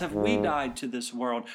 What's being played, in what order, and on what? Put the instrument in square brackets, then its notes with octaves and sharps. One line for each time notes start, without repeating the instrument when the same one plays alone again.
[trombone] G#2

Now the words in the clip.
Have we died to this world?